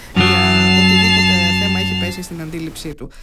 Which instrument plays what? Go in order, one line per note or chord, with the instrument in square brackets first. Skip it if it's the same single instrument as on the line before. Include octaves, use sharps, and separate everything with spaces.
[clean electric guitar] F#2 F#3 [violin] A5 C7 [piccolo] F7